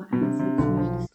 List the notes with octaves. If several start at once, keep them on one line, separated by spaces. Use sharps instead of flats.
B2
C3 D4
C3
B1 D3
F3